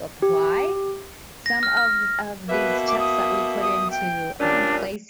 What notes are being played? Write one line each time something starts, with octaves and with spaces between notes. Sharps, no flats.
G4
A#6
F6
F6
B2 A#3 B4 E5
D6
D#6
D#6
G5
G2 A#2 C#4 D4